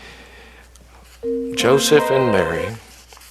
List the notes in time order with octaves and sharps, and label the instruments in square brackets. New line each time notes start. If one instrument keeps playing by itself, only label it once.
[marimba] C4 A#4
[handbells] A#3 [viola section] C5
[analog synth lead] B4 [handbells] D#5 A#5